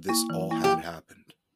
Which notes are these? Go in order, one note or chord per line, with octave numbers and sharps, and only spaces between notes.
A#3 E4
E3
A#3 E4
G4